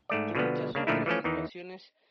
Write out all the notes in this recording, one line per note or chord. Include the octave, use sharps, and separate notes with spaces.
G#2 A3 D5
B2 D3 F3 G3 B3
C#3 A#3 D4
A#2 D3 F3 A3 D#4 E4
E3 F3 A3 C#4
E2 D#3 E3 D#4